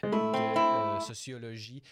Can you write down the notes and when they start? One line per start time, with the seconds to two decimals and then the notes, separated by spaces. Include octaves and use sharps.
0.03 G#3
0.12 A3 E4
0.34 C4
0.56 E4